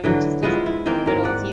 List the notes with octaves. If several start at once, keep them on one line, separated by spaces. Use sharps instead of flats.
D3 E3 F#3
G#3 B3 E4 F4
E4
D#3 E3 A#3 C4
G#2 A#4
G#2 D5 F#5